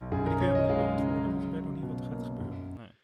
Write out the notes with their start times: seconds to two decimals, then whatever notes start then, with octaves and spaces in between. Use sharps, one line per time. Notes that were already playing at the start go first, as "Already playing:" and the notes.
Already playing: B1
0.12 F#2 G#4
0.26 A#4
0.40 F#2 C#5
0.55 D#5
0.69 G#3 F5
0.97 C#3
1.26 F#3
1.54 F#3
1.83 B2
2.11 A#3
2.40 F#2